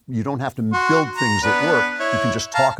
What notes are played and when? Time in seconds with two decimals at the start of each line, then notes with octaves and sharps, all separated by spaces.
0.73 F#4 C6
1.18 A#5
1.43 B3 D4 B4
2.00 E4 C#5
2.54 F5 A5 A#5